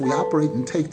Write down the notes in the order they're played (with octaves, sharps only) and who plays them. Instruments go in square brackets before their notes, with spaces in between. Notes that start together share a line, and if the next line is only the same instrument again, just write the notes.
[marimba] A4
A5
C6
B4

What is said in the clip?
we operate and take